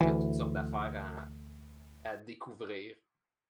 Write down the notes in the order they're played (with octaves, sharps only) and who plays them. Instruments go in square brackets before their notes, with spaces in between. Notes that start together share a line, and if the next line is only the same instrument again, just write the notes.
[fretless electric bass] D2 E3